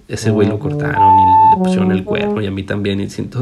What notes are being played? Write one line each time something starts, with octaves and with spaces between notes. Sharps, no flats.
A2
D3
A5
F#3
G#3